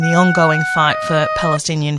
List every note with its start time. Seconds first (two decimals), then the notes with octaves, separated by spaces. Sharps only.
0.02 F#5
0.89 D#5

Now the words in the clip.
the ongoing fight for Palestinian